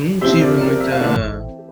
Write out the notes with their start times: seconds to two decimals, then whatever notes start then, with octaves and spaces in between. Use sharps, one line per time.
0.21 C3 F3 C4 C5 E5
0.41 A#4 D5
0.61 A#4 D5
0.80 E5
0.91 F5
1.00 D3 A3 D4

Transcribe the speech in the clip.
Não tive muita.